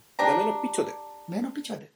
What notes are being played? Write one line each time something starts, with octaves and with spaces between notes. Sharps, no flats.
D4 G4 A#5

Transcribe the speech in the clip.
pero también los Pichote. Menos Pichote.